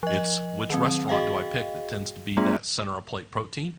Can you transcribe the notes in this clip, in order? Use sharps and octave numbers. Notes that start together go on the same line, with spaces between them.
F3 D#5
D#3 F#3 C4
F#4 G#4 D#5 F5 G5
G3 A3 B3 D4 F4 G#4